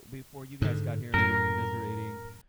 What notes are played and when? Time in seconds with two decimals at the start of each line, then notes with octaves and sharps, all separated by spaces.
0.62 G#2 D3
1.14 F#2 A2 A#4